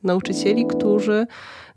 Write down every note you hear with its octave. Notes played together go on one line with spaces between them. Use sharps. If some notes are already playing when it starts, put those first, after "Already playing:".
E3 A3 B3 D4 B4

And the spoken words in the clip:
nauczycieli, którzy,